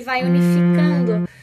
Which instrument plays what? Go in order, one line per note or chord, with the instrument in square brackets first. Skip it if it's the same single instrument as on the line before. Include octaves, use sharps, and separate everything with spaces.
[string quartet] F3